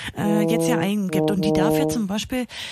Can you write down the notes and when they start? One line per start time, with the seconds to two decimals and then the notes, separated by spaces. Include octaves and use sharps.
0.23 E3
1.10 D#3
1.38 D#3